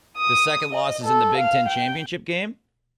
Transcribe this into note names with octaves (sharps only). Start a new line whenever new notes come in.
D#6
D#5
A4
F5
G5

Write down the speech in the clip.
the second loss is in the Big Ten championship game,